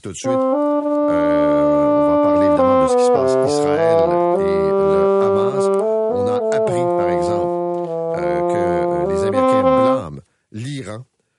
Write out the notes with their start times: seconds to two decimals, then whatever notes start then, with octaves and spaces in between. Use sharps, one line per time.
0.24 C4
0.54 D4
0.82 D4
2.59 C4
2.88 B3
3.17 C3
3.46 D3
3.77 E3
4.06 F3
4.35 G3
5.53 G3
5.82 A3
6.11 B3
6.40 A3
6.70 F3
7.87 E3
8.17 F3
9.05 G3
9.33 C4
9.63 C4